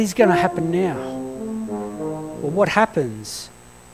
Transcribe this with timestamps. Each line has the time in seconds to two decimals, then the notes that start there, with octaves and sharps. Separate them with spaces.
0.21 F4
0.52 F#2
0.92 C3
1.36 A3
1.67 G#2
1.97 D#3
2.31 A#1